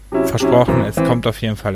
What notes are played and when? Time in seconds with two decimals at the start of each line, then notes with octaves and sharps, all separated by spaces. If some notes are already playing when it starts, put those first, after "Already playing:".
0.12 C3 F#3 C#4 E4
0.40 C3 F#3 C#4 E4
0.68 F#2 E3 C4
0.97 E3 C4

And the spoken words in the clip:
versprochen, es kommt auf jeden Fall